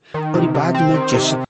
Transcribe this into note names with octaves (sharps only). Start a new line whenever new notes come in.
D#3
C3
C3
C4
D#3
C3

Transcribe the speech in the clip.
और बाद में जोसेफ